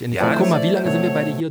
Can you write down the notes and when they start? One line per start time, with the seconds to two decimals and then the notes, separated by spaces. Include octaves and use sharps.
0.20 F3 A3 C4 E4 D5
0.31 C5
0.42 C#5
0.53 D5
0.75 C5
0.85 B2 F#3 A3 C4 C#5